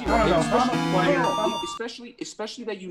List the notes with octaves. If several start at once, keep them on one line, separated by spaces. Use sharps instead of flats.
A#1 D4 F6
D#3
A#3 B3
E3 C#4 E4
A#5 D6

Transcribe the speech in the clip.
I don't know. If I'm a Especially- player, no, if no, I'm no, a- especially especially that you